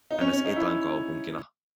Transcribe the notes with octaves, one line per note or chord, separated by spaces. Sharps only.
D#4
C#4
C#4
D#4
E4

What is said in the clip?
NS-etelän kaupunkina,